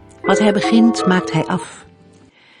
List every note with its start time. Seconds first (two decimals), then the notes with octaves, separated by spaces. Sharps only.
0.24 F#4 G#4 C5 C#5
0.63 E4 F#5 C#6
0.98 A4 A#4 D#5 D6
1.34 A#5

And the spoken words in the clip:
Wat hij begint, maakt hij af.